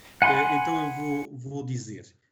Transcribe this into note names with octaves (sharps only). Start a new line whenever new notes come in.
F#5 G#5 B5 C6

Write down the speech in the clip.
Uh, então eu vou, vou dizer.